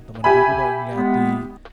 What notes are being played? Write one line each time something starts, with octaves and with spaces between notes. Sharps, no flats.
G4 E5 G#5 B5
G#3 B3